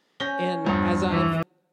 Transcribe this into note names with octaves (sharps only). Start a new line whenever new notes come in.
C#4 G6 A#6 G7
E2 G2 F3
E3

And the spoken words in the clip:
And as I've